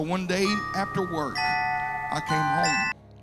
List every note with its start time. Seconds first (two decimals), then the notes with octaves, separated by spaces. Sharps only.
0.45 D6 D#6 A#6
1.35 F#5 A5 A6 B6
2.29 G5 C6 F#6
2.64 A6 B6 E7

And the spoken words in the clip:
one day after work, I came home,